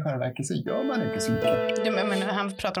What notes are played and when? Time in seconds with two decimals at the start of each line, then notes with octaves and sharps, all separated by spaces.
0.68 A3
1.42 B4 E5